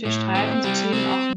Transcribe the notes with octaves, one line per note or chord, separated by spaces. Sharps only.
A2
C4
G3
C4